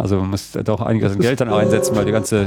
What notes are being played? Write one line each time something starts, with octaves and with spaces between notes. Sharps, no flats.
C#3 F#3 G4 C5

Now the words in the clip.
Also man muss doch einiges an Geld dann auch einsetzen, weil die ganze.